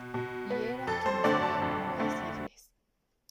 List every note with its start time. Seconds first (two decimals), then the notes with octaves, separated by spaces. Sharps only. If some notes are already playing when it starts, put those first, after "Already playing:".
Already playing: B2
0.14 B2
0.50 B3
0.87 F2 A4
1.06 C5
1.24 D3 A3 C4 D5
1.43 A5
1.62 F2
1.98 D3 A3 C4